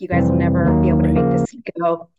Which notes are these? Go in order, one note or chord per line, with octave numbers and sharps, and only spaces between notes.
F2 C3 E3 G3 C4
D#2 D#3 F#3 A#3 D#4
C#3 F3 A#3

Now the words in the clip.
You guys will never be able right. to make this go.